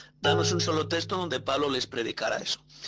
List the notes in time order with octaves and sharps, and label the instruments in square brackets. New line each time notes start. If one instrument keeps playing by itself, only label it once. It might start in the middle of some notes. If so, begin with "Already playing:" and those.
[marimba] G#2 E3 G#4 F#5